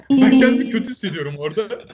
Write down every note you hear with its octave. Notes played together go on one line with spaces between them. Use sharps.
C#4
C4
A#3
C4
A#3